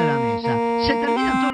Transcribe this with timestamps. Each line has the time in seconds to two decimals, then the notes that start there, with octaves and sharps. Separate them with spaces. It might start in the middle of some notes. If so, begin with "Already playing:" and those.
Already playing: A#3
0.44 A#3
1.07 A#3
1.17 C4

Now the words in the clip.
de la mesa, se terminan todos